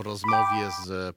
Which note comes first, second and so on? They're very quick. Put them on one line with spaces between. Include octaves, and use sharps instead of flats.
B5 D6 G5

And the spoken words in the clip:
rozmowie z